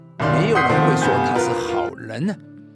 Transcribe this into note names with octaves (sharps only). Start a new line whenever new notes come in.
C2 F#2 D#3 D5 F5 C6
F#5 C6 D#6 G6 B6 C7
D#3 F3 A3 B3 C4
G2 C3 B3 G#5 G6
F4 A#4 B4
F4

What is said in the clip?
没有人会说他是好人呢，